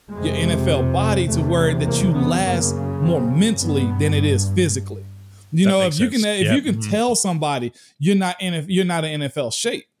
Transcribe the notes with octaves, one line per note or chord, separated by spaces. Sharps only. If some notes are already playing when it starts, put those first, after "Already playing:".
F2 C3 G#3
E2 C3 A3
A#3
B3
F#2 C#3 A#3
C4
G2 B3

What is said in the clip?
your NFL body to where that you last more mentally than it is physically. You That know, if you can if Yeah. you can Mhm. tell somebody you're not in you're not in NFL shape.